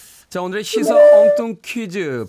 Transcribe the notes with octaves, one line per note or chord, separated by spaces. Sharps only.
A4
D4
E5
D5